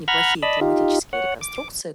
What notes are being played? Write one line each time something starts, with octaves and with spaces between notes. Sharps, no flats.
F#5 A#5 B5 F6 G#6
D5 D#5 A5 B5
D#4 F4 G4
C#5 F#5
D6